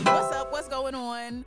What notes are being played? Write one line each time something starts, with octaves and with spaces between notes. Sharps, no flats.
G4 B4 C5 E5